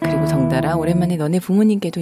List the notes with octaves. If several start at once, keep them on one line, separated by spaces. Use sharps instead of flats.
D#2 E4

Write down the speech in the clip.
그리고 덩달아 오랜만에 너네 부모님께도